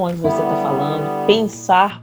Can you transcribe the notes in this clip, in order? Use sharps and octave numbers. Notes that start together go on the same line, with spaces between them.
D3 G3 B3 E4